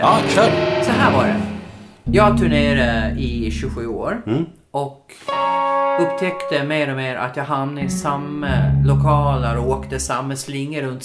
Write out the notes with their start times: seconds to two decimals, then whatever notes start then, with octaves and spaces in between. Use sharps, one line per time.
0.06 D3 D#3 G3 C#4 G4 A4
0.41 F4 F#4 D#5
0.87 F2 G#2 F#3 G#3 C#4
2.06 D1 C#2 A#3
5.28 C#4 C#5 A#5
7.81 F#3
8.48 C#2